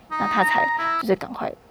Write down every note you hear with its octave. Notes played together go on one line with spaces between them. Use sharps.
D#4
A#5
E4